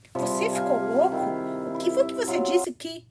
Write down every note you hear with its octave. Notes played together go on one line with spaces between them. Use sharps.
C3 F3 G3
F5 G#5
D#3 E4 F5
E4
F#3 F4